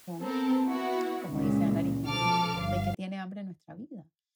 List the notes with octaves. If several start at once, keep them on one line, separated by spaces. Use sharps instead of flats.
B3 C4 A4 A#4
B3 E4 F#4
C#2 A#2
B2 F3 A4 D6 F6
G1 F5